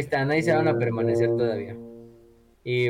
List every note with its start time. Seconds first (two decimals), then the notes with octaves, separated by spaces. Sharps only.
0.40 A#2
0.95 A#2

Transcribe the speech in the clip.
están, ahí se van a permanecer todavía. Y